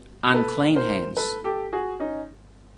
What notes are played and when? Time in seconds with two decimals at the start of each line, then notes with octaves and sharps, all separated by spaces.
0.34 A4 B4
0.75 A#4 C5
1.17 A4 B4
1.44 G4 A4
1.73 F#4 G#4
2.00 C#4 D#4